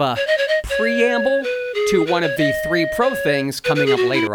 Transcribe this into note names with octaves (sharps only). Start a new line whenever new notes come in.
C#5
D#5
C#5
D#5
C#5
B4
G#4
B4
C#5
D#5
C#5
B4
B4
G#4
F#4
E4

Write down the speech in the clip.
a preamble to one of the three pro things coming up later